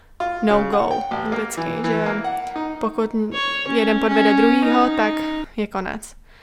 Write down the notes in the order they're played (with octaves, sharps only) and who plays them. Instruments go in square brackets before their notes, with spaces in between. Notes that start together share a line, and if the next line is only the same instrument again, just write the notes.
[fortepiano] F4
C#3
F#5
G5
A1
A#3
E3
E3
A#3
F#5
D#4
[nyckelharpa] C#5
C#4
C#4
D#4